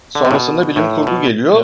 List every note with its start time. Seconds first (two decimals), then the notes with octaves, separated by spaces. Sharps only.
0.15 D3
0.25 C3
0.31 A2
0.35 B2
0.76 A2
1.07 B2